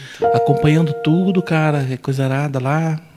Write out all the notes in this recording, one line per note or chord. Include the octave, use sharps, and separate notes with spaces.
A#4 F5